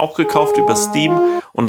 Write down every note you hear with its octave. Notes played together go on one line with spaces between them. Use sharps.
G#4
G#3
F4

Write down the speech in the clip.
auch gekauft über Steam. Und